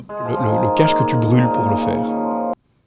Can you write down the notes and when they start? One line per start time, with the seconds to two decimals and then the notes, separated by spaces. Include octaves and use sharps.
0.09 G#3
0.25 F3
0.35 C#3
0.45 D#3
0.77 A#3
0.88 G#3
1.20 F3
1.30 D#3
1.41 A#2
1.52 C#3
1.68 C#3
1.83 C#3
1.94 C#3
2.05 D#3
2.15 F3
2.31 F3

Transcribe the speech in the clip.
le, le- le cash que tu brûles pour le faire.